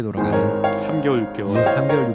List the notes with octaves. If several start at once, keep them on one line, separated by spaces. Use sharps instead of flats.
G#1 G#2 D#3 G#4 C5
A#4 C#5
C#5 F5
C5 D#5
C#5 F5
A#4 C#5